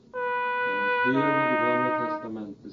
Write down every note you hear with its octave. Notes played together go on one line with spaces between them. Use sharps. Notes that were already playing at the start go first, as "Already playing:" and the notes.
B4
D#4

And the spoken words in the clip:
Gjennom hele Det gamle testamentet